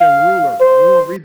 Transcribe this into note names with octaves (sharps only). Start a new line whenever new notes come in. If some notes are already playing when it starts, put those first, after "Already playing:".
Already playing: F5
C5